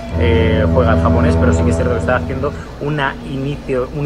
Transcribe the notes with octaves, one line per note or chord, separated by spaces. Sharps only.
E2 G2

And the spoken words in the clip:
eh, juega el japonés, pero sí que es cierto que está haciendo una inicio, un